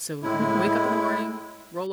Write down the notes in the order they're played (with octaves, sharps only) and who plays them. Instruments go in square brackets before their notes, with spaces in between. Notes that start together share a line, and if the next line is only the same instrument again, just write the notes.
[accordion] A2 G#3 E4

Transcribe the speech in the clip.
So you wake up in the morning, roll